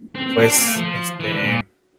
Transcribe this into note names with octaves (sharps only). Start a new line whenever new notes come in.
C4
C4
D4
C4
A#3
A3
F3
E3
D3
A#2